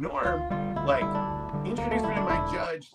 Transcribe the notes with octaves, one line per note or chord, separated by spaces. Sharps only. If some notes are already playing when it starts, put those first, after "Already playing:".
D2 F4
D3 G3 F4
D2 E4
E4
D3 G3 E4
D4
D2
D3 G3
D2 A#3
A3
D3 G3 E4
D4
E1 E4